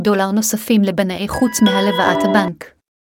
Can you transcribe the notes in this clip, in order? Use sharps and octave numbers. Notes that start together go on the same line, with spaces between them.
B5 G#6
B4
G3 D4 E5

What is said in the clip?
דולר נוספים לבנאי חוץ מהלוואת הבנק.